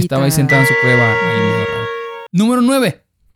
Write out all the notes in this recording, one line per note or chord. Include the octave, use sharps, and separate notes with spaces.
A#4 C#5 B6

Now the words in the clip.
Estaba ahí sentado en su cueva, ahí medio raro. Número 9.